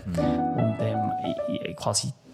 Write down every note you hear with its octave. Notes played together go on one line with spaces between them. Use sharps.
F#2 E3 B3 D4 D5
F#5
E5
D5
F#5
F#5
E5
D5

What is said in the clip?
Mhm. Und ähm, quasi